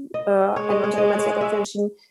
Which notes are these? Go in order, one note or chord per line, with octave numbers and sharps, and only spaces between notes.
D#5
G#3 C#5
D#5
C#5
D#5
C#5
E5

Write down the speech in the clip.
äh, ein Unternehmen hat sich auch dafür entschieden,